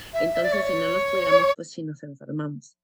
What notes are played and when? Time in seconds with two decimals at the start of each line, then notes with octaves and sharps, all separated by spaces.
0.13 E5
0.33 E5
0.43 D5
0.52 C#5